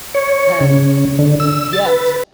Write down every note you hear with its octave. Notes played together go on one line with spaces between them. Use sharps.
C#5
C#3
D3
E6
A6
B4